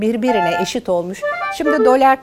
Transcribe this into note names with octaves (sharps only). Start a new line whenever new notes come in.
F5 A5
D5
F5
D5 G5
A4 D5
A4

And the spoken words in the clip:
birbirine eşit olmuş. Şimdi dolar